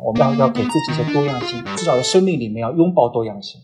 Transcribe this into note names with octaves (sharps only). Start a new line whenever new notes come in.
A#3
B3
A#5
D#3
D4
G#4
F4
G2
A4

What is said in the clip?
我们要要给自己一些多样性，至少在生命里面要拥抱多样性。